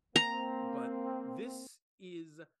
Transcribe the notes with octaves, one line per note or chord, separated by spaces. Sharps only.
A#3 C4 A#5